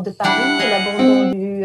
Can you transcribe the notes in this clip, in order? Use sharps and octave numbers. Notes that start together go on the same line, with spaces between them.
G3 D4 E4 F#5
G#4 D#5 F5
C4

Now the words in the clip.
de Paris l'abandon du,